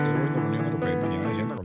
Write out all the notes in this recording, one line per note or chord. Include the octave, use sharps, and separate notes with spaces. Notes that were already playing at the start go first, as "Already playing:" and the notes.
Already playing: D3 B3
E3
E3
E3
B3
E3
A3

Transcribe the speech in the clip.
eh, hoy con la Unión Europea y mañana se sienta con